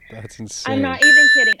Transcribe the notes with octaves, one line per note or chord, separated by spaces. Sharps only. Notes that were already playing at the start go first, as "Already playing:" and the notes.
A6